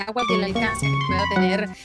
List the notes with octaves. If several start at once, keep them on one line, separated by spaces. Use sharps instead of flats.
D6
F#3 C#6
A#3 C#6
C#3 C#6
C6
F2
B5
F#3 F#5